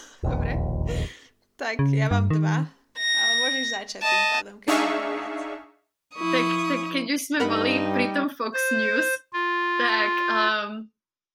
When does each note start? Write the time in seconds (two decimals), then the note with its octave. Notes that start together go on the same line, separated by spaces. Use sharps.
0.23 E1 A#1 D#2
1.79 C#3
2.11 G2
2.30 D#3
2.99 A#6
4.02 D#5 A5
4.68 D4 D#4 G#4 E5 F5 C#6
6.15 F3 E4 C#6 D#6
7.40 G2 D#4 A#4 F#5 B5
7.85 G3
8.53 C5
9.33 F4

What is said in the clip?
Dobre. Tak ja mám dva, ale môžeš začať tým pádom, keď ich máš viac. Tak, tak keď už sme boli pri tom Fox News, tak um,